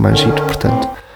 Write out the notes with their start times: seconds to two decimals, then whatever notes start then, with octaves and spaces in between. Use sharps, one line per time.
0.09 D3 D#3 C#4
0.65 A2 E3 C4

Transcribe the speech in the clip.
mais giro, portanto.